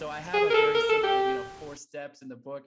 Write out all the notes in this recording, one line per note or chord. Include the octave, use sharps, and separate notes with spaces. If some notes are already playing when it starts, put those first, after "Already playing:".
G#4
A#4
A4
A#4
A4
G4